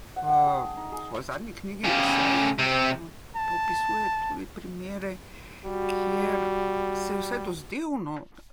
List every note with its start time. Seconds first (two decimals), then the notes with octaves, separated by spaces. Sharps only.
0.16 F#5
0.29 G5
0.47 G#4
0.61 D4
0.77 D#4
0.92 G#4
1.84 C#3 G4
2.58 C3 C4
3.36 A5
5.65 G3 F#4